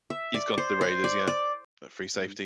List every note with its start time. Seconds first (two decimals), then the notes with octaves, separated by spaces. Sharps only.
0.10 E5
0.34 D5
0.58 C5
0.81 C5
1.04 D5
1.27 D5